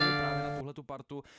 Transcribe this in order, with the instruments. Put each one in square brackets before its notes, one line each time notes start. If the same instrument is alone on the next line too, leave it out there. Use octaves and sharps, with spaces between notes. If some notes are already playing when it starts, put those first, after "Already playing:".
Already playing: [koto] D3 D5 F5